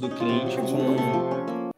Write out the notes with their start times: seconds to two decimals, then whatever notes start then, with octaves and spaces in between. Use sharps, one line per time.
0.03 C#4
0.11 D#4
0.20 F4
0.29 C3 F#4
0.46 F#3
0.63 C3
0.80 A3
0.87 F#4
0.97 C3 A4
1.13 F3
1.31 C#4
1.47 A#3